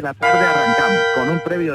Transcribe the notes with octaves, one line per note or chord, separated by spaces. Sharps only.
A#4 F5 G5 B5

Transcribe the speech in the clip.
la tarde arrancamos, con un previo